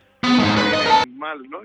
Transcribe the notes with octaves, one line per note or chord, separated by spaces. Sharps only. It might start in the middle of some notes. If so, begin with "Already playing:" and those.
B3
G#3 D#4
B4
D#5
A#4 A5